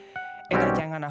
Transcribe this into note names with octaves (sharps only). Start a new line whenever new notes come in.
F#5
B1 G3 C4 C#4 F#4 G4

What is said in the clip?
eta txangana